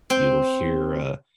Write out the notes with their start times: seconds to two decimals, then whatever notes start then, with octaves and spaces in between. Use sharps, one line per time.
0.10 C4 G5